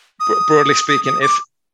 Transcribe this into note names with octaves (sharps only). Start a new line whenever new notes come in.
D#6
D#6
D#6
D6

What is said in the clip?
broadly speaking, if